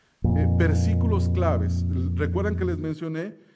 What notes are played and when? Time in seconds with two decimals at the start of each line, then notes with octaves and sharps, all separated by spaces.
0.24 F2 A#2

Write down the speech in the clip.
eh, versículos claves. Recuerdan que les mencioné